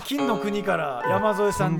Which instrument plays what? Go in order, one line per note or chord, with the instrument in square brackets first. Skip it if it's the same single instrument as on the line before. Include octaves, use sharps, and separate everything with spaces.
[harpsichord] C#3
[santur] B4 A5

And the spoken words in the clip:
金の国から山添さんに。